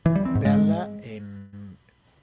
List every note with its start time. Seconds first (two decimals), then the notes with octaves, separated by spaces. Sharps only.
0.06 E3
0.16 G3
0.25 C4
0.35 G#2
0.45 G#3